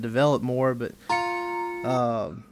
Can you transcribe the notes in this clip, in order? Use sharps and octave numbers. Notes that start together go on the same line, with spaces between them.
F4 A#5 C#7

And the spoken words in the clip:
develop more. But uh,